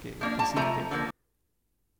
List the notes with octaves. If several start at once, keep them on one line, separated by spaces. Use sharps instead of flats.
F3 A#3 D4
A5
C3 F3 A3 A#5
D3 F3 A#3